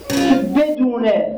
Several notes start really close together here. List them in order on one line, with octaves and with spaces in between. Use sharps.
C#3 E4 F4